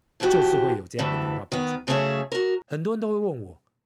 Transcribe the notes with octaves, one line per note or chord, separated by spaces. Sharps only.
B2 E3 F3 F#4 G4
D2 G2 D3 E3 E5
D#3 B3
F#2 C#3 A3 C#4 G#4 E5
F#4 A#4